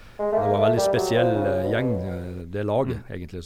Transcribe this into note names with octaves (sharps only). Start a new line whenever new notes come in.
G#3
A3
A#3
A3
G3
F#3
F3
C#3
B2